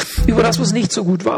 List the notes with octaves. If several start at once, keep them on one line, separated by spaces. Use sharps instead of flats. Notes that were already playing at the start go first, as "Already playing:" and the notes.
E3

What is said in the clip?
über das, was nicht so gut war.